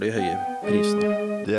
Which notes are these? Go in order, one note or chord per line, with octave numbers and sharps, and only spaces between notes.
B3 G5
G#3 D#5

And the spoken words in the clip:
de høye prisene. Det